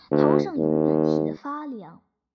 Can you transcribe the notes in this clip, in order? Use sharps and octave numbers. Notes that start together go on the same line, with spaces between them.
D2
D#2